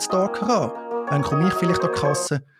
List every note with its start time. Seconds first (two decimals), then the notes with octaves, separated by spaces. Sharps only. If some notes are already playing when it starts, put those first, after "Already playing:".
Already playing: G#3 C4 D#4 G#5
0.09 F4 D#5
0.26 A#3
0.42 C#4
0.58 A#3
0.75 A#3
0.91 A#3
1.07 C4 C#5
1.19 D#4 C#5
1.31 D#5
1.39 F#3 F5
1.56 F#3 D#5
1.68 A#3 C#5
1.80 C5
1.88 A#3 C#5
2.05 F3 C5